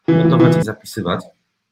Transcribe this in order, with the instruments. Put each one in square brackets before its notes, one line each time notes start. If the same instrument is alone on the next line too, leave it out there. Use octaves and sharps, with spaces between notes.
[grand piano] E3
E3
E3